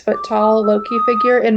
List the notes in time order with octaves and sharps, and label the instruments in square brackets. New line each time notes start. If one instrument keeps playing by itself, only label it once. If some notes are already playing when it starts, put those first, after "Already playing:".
[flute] D6
D#6
E6
D#6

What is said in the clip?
foot tall Loki figure in